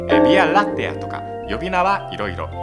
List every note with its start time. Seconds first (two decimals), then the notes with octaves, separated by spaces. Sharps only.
0.09 D4 D#4 G#4 C5 D5 E5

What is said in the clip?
ビアラテアとか呼び名はいろいろ。